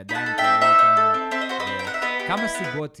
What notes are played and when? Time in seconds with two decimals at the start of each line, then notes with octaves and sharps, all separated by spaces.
0.09 D#4 B5
0.15 F#5 A5
0.26 A4
0.38 E5 G5
0.44 C4
0.61 D#4 C5 E5
0.79 D#4
0.97 A4
1.14 C4
1.31 C4 E5
1.41 D#5
1.49 F#4 C5
1.60 B4 D#5
1.67 C4
1.79 G5
1.85 D#4 F#5
1.94 E5
2.02 B3 B4 D#5
2.19 G4
2.37 E4
2.55 B3
2.64 B4